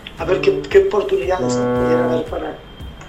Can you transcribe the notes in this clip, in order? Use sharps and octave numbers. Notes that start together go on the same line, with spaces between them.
D3
B2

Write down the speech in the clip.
a ver qué, qué, oportunidades ¿no? pudiera haber para,